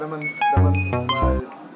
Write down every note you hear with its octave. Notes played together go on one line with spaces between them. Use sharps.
C#7
G#5
F#2
D#7
B2
C6
C2